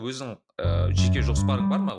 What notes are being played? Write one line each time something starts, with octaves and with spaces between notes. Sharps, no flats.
F#1
F#2
C#2
G2
G3